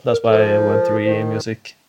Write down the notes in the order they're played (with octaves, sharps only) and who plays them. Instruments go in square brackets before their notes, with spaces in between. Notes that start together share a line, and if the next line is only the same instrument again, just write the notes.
[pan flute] A#4
[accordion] F3 [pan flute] A4
[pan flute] A#4
[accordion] D#3 [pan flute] C5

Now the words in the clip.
That's why Web three music.